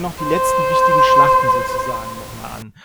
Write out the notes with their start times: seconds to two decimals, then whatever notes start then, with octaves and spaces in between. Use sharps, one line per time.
0.24 C5